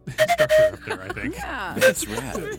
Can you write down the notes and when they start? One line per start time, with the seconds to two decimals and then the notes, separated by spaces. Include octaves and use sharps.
0.19 D#5
0.28 F5
0.38 D#5
0.50 D#5
1.82 C5